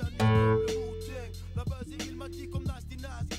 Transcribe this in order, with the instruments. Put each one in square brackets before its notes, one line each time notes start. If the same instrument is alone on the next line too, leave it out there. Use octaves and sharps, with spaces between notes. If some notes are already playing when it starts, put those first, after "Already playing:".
[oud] A2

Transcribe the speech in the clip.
la nuit comme le Wu-Tang. La base il m'a dit comme Nasty Nas.